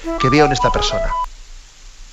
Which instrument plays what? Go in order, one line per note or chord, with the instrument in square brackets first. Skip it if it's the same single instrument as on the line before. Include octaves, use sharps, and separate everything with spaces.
[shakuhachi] E4
D6
F#5
B5
G#4
E5
B5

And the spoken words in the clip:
que veo en esta persona.